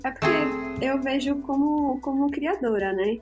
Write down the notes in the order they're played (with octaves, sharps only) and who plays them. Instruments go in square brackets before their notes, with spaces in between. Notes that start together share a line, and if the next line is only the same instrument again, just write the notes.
[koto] A3 C4 G#4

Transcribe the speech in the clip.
É porque eu vejo como, como criadora, né?